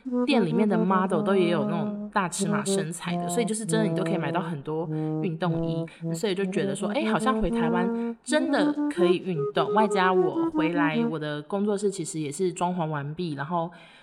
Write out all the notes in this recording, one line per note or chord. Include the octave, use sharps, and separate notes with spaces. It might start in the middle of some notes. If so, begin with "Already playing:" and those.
C4
B3
A#3
A#3
A3
G#3
A3
G#3
G3
G#3
G3
F3
E3
D#3
E3
E3
F#3
G#3
G3
G#3
A3
A3
A#3
B3
C4
C#4
D4
D4
F4
G#4
G4
G#4
G4
G#4
G4
F#4
E4
D#4
D4
A#3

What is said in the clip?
店里面的 model 都也有那种大尺码身材的，所以就是真的你都可以买到很多运动衣，所以就觉得说，哎，好像回台湾 真的可以运动。外加我回来，我的工作室其实也是装潢完毕，然后